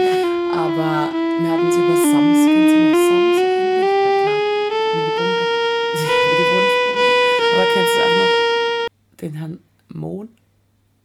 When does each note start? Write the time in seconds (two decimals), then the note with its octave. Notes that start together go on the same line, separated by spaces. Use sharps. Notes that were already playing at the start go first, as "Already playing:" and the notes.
Already playing: F#4
0.23 F4
0.68 E4
1.14 E4
1.58 F4
2.04 D4
2.47 D#4
2.93 F4
3.38 F#4
3.82 G4
4.27 G#4
4.72 A4
5.18 A#4
6.07 B4
6.96 B4
7.41 A#4